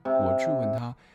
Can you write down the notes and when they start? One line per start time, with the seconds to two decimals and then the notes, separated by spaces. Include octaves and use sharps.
0.05 C3